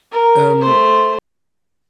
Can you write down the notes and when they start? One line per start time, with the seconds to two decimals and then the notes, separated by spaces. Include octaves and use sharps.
0.12 A#4
0.62 A3 C5